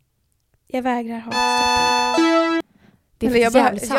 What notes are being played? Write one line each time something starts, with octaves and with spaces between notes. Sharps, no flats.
B3 A5
E4 E5